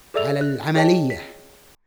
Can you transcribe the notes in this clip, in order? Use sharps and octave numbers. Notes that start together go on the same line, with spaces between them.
G#4 A4 D5 E5 E6 F7
F#6
G#4 C#5 D#5 G5 A5
B6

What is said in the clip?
على العملية.